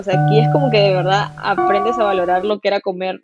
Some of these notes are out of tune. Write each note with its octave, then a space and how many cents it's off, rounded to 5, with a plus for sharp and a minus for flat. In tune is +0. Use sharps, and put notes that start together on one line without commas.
D3 +35 D5 +0 F#5 +15
F4 +5 F#5 +0 C#6 +45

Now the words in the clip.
O sea, aquí es como que de verdad aprendes a valorar lo que era comer,